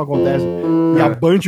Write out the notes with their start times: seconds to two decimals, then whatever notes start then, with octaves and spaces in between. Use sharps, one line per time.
0.13 F2
0.63 E3